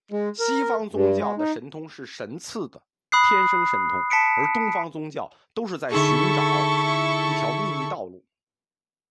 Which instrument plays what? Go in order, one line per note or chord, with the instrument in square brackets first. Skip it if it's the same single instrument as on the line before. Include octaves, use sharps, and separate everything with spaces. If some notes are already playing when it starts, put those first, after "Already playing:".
[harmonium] G#3
A#4
G2
G#3
D#4
[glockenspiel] B5 D#6 F#6 C7
A5 B6 C#7 D7
[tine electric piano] D3 D#4 G#4 [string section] E4 A4 C#6